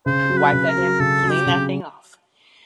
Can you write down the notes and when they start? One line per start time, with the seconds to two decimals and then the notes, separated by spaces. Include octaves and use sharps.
0.06 C#3 C5
0.30 F#3
0.37 B4
0.53 C#3
0.69 A#4
0.76 F#3
1.00 C#3 A4
1.23 F#3
1.31 G4
1.46 C#3